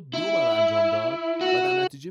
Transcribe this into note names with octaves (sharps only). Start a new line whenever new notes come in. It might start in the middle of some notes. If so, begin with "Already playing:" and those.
E4
F#4